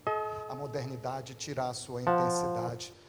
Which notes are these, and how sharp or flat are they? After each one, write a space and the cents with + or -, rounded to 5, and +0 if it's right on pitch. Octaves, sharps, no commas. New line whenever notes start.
A4 -45 D#5 +30
F3 +0 F#5 +0 A5 +0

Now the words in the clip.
a modernidade tirar a sua intensidade